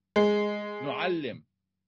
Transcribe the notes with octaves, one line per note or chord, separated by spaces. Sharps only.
G#3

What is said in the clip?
نعلم